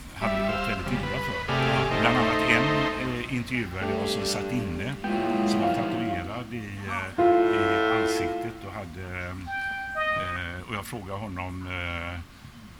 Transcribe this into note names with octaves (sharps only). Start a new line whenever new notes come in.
G3 E5
C5 F5 E6
C#3 G3
B4
C3 A3 G4 G#4 D5 F6
A3 D#4 C5
G3 A3 D4 G4
A#2 F#3 G#3 B3 E4 F4 G5
D#3 F3 G3 F5
A2 F4
G5
D#5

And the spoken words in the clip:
hade det gått väldigt illa för. Ja. Och bland annat en eh, intervjuade jag som satt inne som var tatuerad i, eh, i ansiktet och hade eh, och jag frågade honom eh,